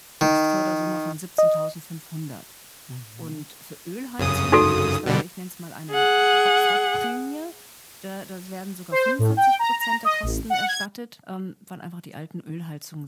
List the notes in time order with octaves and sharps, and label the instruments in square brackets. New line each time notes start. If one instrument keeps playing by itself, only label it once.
[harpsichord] D#3
[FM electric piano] D#5
[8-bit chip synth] F#2 C#3 D#6
[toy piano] D#4 F#4 A4
[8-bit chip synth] B2 D3 G3
[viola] G#4 F#5
[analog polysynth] C5
A2
G5
A#5
A#5
D#5
A1
F#5
G#6